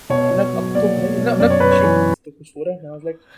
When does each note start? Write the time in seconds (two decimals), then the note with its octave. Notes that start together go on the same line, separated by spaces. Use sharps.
0.10 B2 C#5
0.31 B2
0.53 F#3
0.74 A#3 D5
0.97 B2
1.18 B2
1.40 F#2 D5
1.50 C#5
1.60 F#2 B4
1.71 C#5
1.83 E3